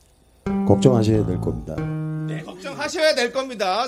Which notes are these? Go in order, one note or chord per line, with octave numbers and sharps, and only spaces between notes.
G3
A1
D#3